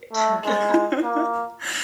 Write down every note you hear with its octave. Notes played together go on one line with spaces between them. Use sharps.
A3
G#3
A#3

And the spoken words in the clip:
geht. Okay.